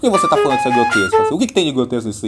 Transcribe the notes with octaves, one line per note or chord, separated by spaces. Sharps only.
D6
G#4
G#5
G#5
F6
A4